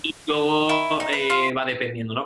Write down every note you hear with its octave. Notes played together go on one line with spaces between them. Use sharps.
E4
D#4
B4
F4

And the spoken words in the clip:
Y luego eh, va dependiendo, ¿no?